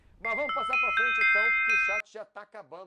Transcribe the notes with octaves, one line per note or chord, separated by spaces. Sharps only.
C7
E6
D#7
G6
C7
C7
D#7